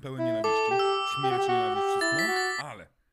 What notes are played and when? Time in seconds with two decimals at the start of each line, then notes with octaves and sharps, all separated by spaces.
0.19 E4
0.44 A4 D6
0.71 G4
0.79 E6
1.23 G4
1.31 F#4
1.38 G4
1.49 F#4
1.75 G4
2.01 E4 A6
2.19 B6
2.28 F#4
2.36 A6